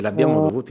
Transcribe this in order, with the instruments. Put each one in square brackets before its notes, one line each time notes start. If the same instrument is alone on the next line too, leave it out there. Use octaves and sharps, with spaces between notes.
[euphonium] D#3